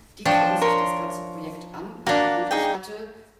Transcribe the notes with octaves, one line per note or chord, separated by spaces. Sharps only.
F3 D4 C#5 G5
A#4 C#5 C6
A#3 D4 F#4 F5
D#4 G#4 G5